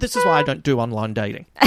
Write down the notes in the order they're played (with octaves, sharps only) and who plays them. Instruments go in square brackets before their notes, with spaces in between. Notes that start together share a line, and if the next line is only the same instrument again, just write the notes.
[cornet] B4